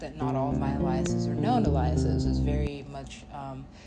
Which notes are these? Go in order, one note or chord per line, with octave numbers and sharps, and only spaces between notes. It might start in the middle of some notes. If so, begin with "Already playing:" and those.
C3
D2
F3
A#2
D3
D#2
C3
C2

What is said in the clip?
that not all of my aliases are known aliases is very much um,